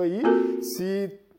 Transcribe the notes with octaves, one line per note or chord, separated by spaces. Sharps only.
A#3 C4 F4 F#4 A4 A#4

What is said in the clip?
aí se